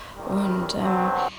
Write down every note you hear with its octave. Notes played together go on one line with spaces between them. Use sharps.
A1 E2 D#3 G3
B2 D3 F#3 G3 C4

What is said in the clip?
und ähm,